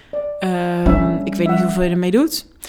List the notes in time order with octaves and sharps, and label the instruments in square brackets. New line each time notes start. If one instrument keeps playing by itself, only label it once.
[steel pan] D5
[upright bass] G3 [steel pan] C#4 D4 E5
[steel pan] E5 F#5